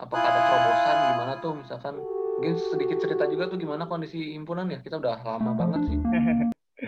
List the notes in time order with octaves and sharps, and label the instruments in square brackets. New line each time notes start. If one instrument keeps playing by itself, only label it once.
[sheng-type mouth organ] E4 F4 G#5 D#6 F#6
[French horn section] F#4 G4 A4
[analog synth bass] A3
F3
D4
D2
A#3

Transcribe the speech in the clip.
apakah ada terobosan gimana tuh misalkan mungkin sedikit cerita juga tuh gimana kondisi himpunan ya? Kita udah lama banget sih.